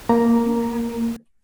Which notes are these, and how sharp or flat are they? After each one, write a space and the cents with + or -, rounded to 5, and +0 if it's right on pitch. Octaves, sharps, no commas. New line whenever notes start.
A#3 +0 A#4 +0 A#5 +0